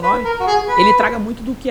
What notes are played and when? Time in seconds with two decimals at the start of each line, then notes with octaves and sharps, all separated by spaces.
0.03 B4
0.25 A#4
0.40 F#4
0.47 G#4
0.68 B4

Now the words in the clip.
nome, ele traga muito do que